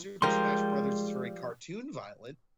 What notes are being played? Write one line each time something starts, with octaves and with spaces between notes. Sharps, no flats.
F3 G3 G#3 A#4 G5 C6